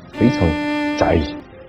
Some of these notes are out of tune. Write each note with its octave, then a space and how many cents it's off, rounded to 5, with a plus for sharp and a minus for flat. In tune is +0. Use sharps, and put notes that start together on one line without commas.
D4 +15